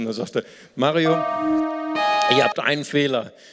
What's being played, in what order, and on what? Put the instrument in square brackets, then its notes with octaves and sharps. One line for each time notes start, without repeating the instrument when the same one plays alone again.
[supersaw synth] D#4 [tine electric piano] E5 F5 D6
[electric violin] D#5 G#5